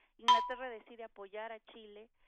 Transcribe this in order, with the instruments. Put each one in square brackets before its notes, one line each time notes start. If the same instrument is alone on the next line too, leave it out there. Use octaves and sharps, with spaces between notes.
[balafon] B5